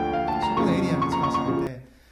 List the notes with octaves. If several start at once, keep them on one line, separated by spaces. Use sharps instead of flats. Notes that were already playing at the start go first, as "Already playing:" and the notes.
Already playing: D2 D3 F3 G5
F5
A5
A#5
F2 C#3 F3 C#6
C#6
A#5
C#6
C#6
C#3 F3